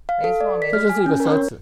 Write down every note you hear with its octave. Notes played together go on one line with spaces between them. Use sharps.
F5
A4
D5
B6
F6
G#5
C#4
A#4
C#5